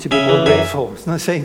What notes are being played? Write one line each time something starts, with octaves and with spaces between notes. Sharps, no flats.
C#3 E5 G#5
E3
F#2 E5 G#5